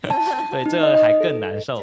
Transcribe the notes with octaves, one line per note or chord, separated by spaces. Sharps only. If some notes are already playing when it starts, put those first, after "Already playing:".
A5
D#4
D#5
A4